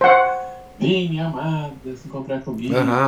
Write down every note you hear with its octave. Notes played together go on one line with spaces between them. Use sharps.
C5 F#5